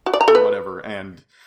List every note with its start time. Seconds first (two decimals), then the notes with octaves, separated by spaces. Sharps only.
0.06 F#4
0.13 D5
0.21 A#5
0.28 A4
0.35 B4